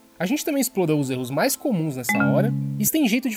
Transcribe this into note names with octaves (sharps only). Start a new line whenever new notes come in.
G#3
C#4
C#3